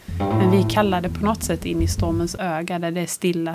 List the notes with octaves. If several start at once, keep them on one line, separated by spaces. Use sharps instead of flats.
F2
G2
A2
F2
E2
E2
F2
F2
G2